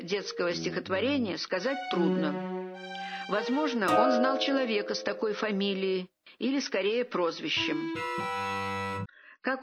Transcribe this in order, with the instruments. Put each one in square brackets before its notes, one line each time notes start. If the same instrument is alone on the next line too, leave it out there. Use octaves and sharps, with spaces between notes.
[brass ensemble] A#4
E2
G2
[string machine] F#5
F#3
G5
A#4
[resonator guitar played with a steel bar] A3 E4 F#5 [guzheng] D#4 [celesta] C5
[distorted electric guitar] E4 B5
[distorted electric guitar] F4 [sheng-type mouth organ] B4 E6
[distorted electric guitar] G2 G5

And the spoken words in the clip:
детского стихотворения, сказать трудно. Возможно, он знал человека с такой фамилией или, скорее, прозвищем. Как